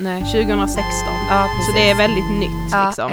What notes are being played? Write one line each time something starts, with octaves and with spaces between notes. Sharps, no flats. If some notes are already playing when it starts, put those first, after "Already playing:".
G1 D4 G5
F3 G#4 A5 C6
G2
G2 A#2
F#1 E3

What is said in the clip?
Nej. 2016. Ja, Så precis. det är väldigt nytt Ja, liksom.